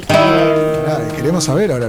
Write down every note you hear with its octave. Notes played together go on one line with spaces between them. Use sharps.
D#3 E4